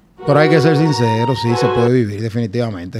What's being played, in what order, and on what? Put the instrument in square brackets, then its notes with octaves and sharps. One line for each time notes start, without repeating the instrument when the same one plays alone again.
[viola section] F#4 A#4 B4
A#5
F#4 A4 B4 C5 G#5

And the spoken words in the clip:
Pero hay que ser sincero, sí, se puede vivir definitivamente.